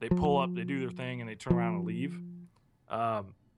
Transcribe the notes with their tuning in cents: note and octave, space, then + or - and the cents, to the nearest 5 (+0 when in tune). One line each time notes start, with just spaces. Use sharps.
F3 +40
F3 +5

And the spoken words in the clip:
They pull up, they do their thing, and they turn around and leave. Um,